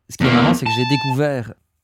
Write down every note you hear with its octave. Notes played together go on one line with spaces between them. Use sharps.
E2 A#3
A5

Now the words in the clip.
Ce qui est marrant, c'est que j'ai découvert